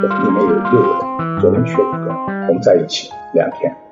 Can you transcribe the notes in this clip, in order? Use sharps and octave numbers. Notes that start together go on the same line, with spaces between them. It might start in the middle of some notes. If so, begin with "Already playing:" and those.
Already playing: G3
F4
A#3
G3
F4
C4
C4
E3
G2
E3
C4
E3
C4
G3